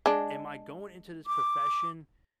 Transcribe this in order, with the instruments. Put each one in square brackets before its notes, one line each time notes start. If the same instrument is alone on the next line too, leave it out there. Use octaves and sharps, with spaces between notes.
[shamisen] G#3 D4
[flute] D6